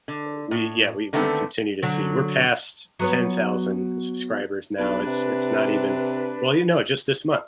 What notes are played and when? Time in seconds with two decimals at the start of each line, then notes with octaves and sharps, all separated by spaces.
0.08 D3
0.51 A2
1.13 D3 D#3 A3 B3 C4 A4
1.83 D3 F#3
2.99 F#3 B3 C#5
4.79 B1 D4 B4
5.06 C3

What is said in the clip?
we yeah we we continue to see we're past 10,000 subscribers now. It's it's not even well, you know, just this month.